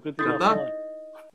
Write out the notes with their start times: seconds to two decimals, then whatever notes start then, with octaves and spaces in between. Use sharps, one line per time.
0.19 D#4 E4 A4 D#6 G6 A6
0.51 D#5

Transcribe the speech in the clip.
continua Já a tá? falar.